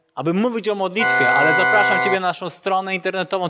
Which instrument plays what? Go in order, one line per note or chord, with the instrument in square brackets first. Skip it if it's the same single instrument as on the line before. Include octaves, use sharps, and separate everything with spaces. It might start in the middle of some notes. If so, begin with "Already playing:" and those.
[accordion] C3 B4 F#5 B5 C6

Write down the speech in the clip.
aby mówić o modlitwie, ale zapraszam Ciebie na naszą stronę internetową.